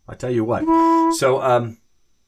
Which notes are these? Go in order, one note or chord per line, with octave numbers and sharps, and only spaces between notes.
D#4
E4